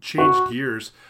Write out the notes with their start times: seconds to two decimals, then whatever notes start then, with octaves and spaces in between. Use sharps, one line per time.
0.18 F#4